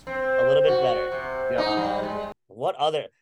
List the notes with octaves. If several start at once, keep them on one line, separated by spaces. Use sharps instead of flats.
C4
F#4
C3
D#4
G3
G#3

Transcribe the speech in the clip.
a little bit better. Yep. Um what other